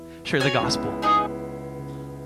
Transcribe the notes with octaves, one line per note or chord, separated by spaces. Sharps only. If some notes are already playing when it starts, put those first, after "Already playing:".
F#4 C#5 G#5
D#4 G#4 D#5 F#5